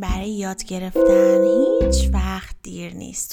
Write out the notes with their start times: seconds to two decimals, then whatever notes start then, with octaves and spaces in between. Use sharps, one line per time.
0.09 A3
0.95 E4 B4 C5
1.81 C2